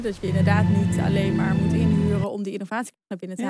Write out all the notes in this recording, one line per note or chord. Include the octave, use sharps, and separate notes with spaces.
G2 D3 F3 B5
A2 F3 A5
E2 D3 F3 B5
A2 E3 A5
F2 C3 E3
E2 B2 B5